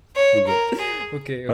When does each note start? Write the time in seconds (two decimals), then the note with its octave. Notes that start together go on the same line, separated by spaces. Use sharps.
0.16 C#5
0.47 A#4
0.79 G#4